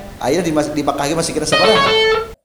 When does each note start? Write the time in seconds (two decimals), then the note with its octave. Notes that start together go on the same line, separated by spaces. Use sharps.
1.53 D#5
1.64 A4
1.75 C#5
1.87 A4